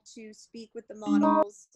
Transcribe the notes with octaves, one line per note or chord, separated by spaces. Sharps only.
G#3 D4
D#4 D#5 B5 C#6